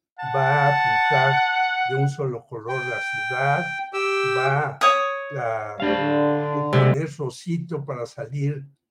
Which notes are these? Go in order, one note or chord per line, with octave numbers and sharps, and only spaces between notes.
F#5 A5
G5
G4 G5 E6
C#5 D#6
D2 G3 D4 F5
D3
C3 G3 G#3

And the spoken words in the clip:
va a pintar de un solo color la ciudad, va a tener su osito para salir